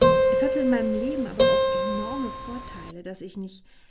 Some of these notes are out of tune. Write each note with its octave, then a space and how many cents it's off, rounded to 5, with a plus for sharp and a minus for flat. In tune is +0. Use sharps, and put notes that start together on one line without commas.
C5 +5
C5 +20